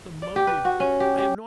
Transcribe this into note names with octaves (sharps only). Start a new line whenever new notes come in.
D5
G4
B4
F#4
C#4
G4
G4